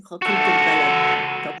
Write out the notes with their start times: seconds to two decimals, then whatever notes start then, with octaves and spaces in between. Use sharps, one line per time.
0.22 F#4 A4